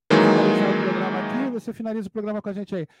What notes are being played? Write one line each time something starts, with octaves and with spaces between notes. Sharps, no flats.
D#3 E3 F#3 G#3 A#3 D#4